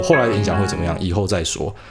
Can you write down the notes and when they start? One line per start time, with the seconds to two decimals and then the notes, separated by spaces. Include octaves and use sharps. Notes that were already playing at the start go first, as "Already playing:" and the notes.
Already playing: F#3
0.13 C#4 E4 G#4 C#5
0.33 C#3 G#3
0.52 F#3 C#4 F#4
0.72 C#3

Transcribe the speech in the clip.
后来的影响会怎么样？以后再说。